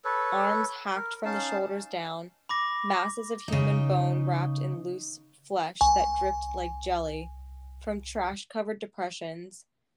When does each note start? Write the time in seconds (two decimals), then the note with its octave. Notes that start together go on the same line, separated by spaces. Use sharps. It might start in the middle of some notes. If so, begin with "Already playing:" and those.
0.05 A4 B4 C#5
0.96 A#4
1.25 C#4 D#4 F5 A5
2.49 B5 D6 A#6
3.48 C#3 D#4
5.81 C2 G#5 C#6